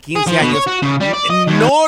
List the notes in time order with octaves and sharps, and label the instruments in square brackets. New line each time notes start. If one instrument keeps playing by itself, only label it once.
[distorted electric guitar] G#4
F3
B2
C#5
F#4
C#3
G3
D5
D#5
D#2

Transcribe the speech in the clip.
15 años, ¿no